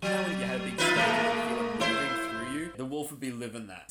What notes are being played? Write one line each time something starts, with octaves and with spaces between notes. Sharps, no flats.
F#3
D#4 F4 B4
B2 G#3 A#3
E4 C5